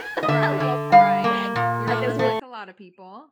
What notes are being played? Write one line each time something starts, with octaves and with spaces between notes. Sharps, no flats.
D#5
D3 E5
D3
G3 F5
A#3
A#2
A3
A3